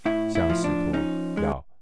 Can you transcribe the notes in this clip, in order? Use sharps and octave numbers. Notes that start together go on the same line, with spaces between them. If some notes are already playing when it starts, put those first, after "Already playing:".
A2 E4
E4
F3
D4
C#4 D#4
G#3